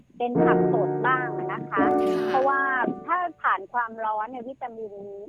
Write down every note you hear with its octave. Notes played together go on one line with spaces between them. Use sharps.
D3 F3 A#3 D#4 F#4
A3 D4 F#4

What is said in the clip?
เป็นผักสดบ้างอะนะคะค่ะเพราะว่าถ้าผ่านความร้อนเนี่ยวิตามิน